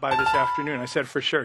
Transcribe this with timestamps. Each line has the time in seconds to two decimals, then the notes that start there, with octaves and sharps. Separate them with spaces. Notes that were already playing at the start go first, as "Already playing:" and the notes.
0.11 A5
0.19 F6
0.26 A5
0.34 B5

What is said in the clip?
by this afternoon? I said, For sure.